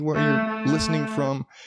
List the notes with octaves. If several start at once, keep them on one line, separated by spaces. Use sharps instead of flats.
A3
A3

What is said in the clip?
where you're listening from